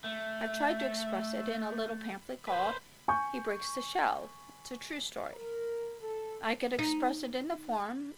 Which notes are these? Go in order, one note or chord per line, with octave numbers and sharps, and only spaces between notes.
A3
B4 C5
G#5 C#6 G6
A#4
A4
D#4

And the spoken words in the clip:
I've tried to express it in a little pamphlet called He Breaks the Shell. It's a true story. I could express it in the form.